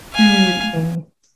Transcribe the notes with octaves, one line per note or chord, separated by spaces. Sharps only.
F5 G#5